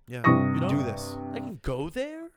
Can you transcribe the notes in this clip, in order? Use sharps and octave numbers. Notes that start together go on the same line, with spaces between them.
G2 C3 C#6 D#6 A#6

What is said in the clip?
Yeah. You and know? do this. I can go there.